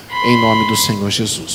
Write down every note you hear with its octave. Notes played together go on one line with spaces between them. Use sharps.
B5 C6